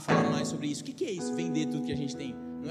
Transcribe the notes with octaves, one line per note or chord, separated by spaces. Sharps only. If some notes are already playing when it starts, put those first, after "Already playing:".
A1 E2 B2 D3 A3 C#5